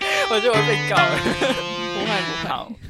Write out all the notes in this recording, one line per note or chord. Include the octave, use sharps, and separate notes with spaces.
G4
D3 B3 G#4
F3 F4
E3